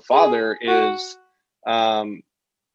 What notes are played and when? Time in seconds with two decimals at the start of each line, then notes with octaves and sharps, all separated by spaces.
0.13 G#4
0.68 F#4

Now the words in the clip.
father is um,